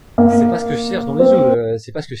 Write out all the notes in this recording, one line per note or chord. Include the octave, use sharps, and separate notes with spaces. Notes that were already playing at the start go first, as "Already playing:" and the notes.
A#3
C4